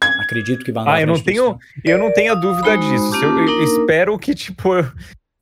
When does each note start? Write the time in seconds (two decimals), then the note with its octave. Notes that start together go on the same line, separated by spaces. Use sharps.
0.02 G#6
1.87 A#4 D5
2.27 F5 D#6
2.63 G#3 D#4 F#4 C5 B5
3.11 A#3 C#4 F4 G4 A5 D6
3.47 A#3 D4 D#4 A#4